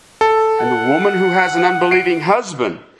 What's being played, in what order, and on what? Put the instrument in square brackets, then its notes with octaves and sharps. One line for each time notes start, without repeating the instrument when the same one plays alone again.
[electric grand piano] A4
[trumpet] F#5
[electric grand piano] C7 D7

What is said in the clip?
And the woman who has an unbelieving husband